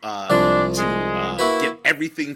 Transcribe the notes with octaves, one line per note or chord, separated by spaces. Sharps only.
C2 F3 G#3 D4 A5
G#3
A#3 E4 F#4 B4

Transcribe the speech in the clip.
uh, to uh, get everything